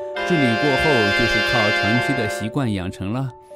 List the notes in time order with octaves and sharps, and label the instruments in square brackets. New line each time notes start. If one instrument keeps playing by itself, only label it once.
[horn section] G#3 F4 C5 D5 F5